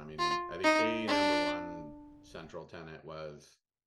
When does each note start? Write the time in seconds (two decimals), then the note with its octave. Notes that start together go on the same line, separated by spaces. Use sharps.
0.19 F4
0.64 D#4
1.08 D4